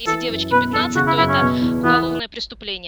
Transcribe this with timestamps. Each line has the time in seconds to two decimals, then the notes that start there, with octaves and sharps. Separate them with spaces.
0.07 E3 A4
0.28 F#2
0.51 B2 B4
0.73 E2 A4
0.95 C#3 F#4
1.07 E4
1.17 F#2 E4
1.29 C#4
1.40 B2
1.61 E2
1.84 E3 B3